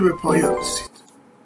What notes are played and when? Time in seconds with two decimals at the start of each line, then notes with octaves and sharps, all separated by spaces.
0.12 C6
0.28 F3 B3 D#4 G4 A4 A#4
0.43 F#4 A4 B4 D5 G5
0.57 C6